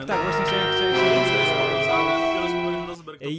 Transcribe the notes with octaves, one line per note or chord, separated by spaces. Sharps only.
G#1 A#4 A#5
F#4 G5
G#2 C3 C4 C5 E5 B5
G#4 E5
E4 F#5 B5 C#6
F3